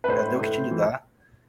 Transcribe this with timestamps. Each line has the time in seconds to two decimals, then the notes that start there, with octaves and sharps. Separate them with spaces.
0.04 B4
0.08 A2 C5
0.40 A2
0.71 E3